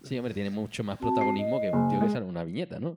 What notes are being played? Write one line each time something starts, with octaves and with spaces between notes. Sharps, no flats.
C4 F#4 A5
C7
D#5
F#1 G#5
G#3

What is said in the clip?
Sí, hombre, tiene mucho más protagonismo que un tío que sale en una viñeta, ¿no?